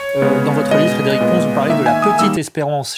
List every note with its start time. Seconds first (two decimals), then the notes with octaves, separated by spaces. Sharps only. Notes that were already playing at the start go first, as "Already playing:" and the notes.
Already playing: C#5
0.22 C#3 G#3 B3
0.71 B2 G#3 B3 D#5
1.20 A#2 G#3 B3
1.70 D#3 A#3 E5
1.86 G#5
2.02 D#6
2.19 D#3 G3 A#3 E6